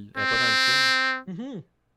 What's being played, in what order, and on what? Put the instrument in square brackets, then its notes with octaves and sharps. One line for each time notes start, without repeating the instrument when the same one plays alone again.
[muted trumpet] C4